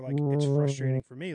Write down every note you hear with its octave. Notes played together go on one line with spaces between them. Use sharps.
C#3
D3
C#3
D3
C#3
D3
C#3
C3